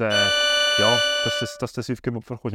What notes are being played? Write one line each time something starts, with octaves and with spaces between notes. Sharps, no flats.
D5 F#6